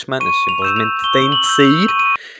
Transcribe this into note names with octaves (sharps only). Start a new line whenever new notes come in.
C#6 D#7
F7
E6 G6 E7
F7
C#6 G7
F#7
E6 G6
F7
C#6 D#7
D#7